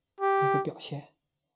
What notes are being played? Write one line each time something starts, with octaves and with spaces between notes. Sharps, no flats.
G4